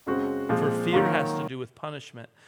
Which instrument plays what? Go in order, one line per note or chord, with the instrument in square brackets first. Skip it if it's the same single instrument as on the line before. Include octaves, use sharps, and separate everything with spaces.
[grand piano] F#2 C#3 G#3 C4 F#4
A#2 F3 G#3 C4
D#3 F#3 A#3 F4